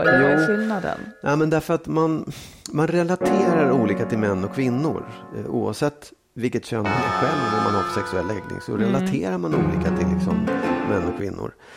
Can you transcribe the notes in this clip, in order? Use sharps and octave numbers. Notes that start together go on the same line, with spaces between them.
A4 C5 D5 D#5 F#5
F#3 A#3 C#4 D4 F4 F#4
F#2 F3 F#4 G#4 A4
B4
E2 D#3 F3 F#3
E2 F#3
A3
B3 C#4 A4 C5
C4 D4 F4 A4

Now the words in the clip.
Eller vad är Jo, skillnaden? Nej, men därför att man, man relaterar olika till män och kvinnor. Eh, oavsett vilket kön man är själv och vad man har för sexuell läggning så Mm. relaterar man olika till liksom, män och kvinnor.